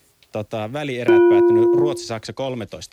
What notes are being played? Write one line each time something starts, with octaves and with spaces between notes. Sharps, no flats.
F4